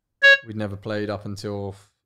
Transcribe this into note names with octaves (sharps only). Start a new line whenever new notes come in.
C#5